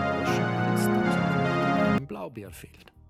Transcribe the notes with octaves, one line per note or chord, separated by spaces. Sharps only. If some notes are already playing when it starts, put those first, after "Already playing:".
Already playing: F2 C#3 G#3 D#5 F5
A#2 F3 G#3 F#5
F2 C#3 F3 G#3 F5
D#5